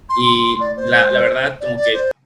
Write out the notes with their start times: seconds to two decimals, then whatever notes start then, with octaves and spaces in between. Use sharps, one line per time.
0.09 C6
0.27 C6
0.43 C6
0.60 D5
0.77 C5
1.60 D5
1.77 D5
1.94 C5